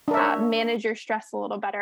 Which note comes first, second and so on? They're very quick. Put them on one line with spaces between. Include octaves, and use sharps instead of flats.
D4 A#4 E5 C#5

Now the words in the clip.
uh, manage your stress a little better.